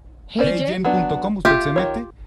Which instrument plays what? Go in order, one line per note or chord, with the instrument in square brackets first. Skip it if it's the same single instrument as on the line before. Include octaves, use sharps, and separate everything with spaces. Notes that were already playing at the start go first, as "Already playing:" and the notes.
[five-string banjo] C#4 C5 D5
F#3 B3 D4
[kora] F4 G4 [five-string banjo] E5
[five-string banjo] D#3 A#3 C#5